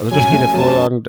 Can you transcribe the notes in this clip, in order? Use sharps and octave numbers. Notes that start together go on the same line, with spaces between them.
F#2 G#5
A3
F#2 A5